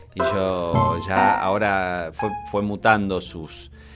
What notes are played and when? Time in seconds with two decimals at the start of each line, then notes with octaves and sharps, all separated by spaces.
0.19 F4 G4 B4 C5 E5
0.72 F#2 B2 A3 A4 C6
1.16 B3 C4 F4 F5 A5 A#5
2.19 G#5